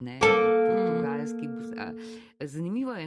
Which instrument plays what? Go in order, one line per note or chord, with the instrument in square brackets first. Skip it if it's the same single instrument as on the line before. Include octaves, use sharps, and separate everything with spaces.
[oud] A#3 A4